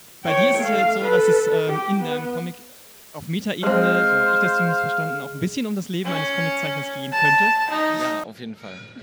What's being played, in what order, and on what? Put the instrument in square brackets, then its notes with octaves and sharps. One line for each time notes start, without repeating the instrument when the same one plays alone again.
[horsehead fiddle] C#5 G5
A3 F5
A4 B4
G4
B3
[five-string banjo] G#3 C4 [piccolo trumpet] C5 [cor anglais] F5
[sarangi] C#4
A5
D#4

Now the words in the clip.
Bei dir ist es ja jetzt so, dass es ähm, in deinem Comic auf Metaebene, so habe ich das zumindest verstanden, auch ein bisschen um das Leben eines Comiczeichners gehen könnte. Ja, auf jeden Fall.